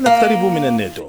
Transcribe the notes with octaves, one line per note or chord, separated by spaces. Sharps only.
A#3